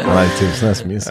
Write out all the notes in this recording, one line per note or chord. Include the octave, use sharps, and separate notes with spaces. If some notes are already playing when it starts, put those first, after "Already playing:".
G2 G3 C4 C5 C6